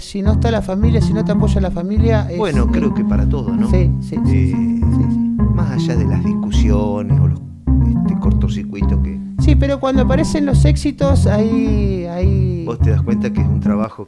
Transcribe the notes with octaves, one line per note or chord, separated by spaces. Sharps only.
E2 C3 G3
E2 C#3 E3
F3
E3
F3
G#3
C#2 C#3 G3
E2 C3
C2 C3 G#3
A#3
G#3
G3
G#3
C2 C3
A#3
G#3
C2 C3 G3
A#3
F2 C3 C4
A#3
E2 C3 A#3
C4
A#3
C2 A#2 G#3
G3
E3
E2 C3 F3
G3
F3
G#3
C2 C3 A#3
F2 C#3
C#2 C3 C4
A#3
F3
G#3
G3
C2 A#2 G#3
C#2 C#3 G3
C#2 C3
C2 C3 G3 G#3
F3
G3
C#2 C#3
E3
F2 C3 F3
G3
G#3
C4
C2 A#2 C#4
E2 C3
F2 C#3
G#3
E2 C#3 G3
G#3